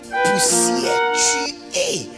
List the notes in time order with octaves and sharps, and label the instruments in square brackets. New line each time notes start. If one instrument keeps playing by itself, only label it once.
[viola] B4 G5
F3 A#3
A#4 F#5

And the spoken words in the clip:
poussière tu es.